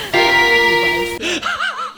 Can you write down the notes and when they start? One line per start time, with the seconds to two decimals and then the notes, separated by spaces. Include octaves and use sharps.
0.13 F4 G4 A#4 F5 B6